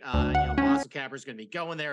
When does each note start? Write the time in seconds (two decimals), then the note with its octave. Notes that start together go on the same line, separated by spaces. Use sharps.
0.14 D2
0.35 F#5
0.58 C#4